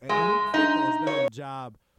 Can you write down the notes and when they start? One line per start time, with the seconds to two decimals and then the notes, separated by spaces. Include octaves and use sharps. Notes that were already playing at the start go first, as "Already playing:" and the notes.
0.09 G#3
0.54 D#4
1.07 C#5